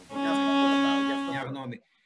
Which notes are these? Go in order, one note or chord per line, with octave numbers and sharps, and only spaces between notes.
C#4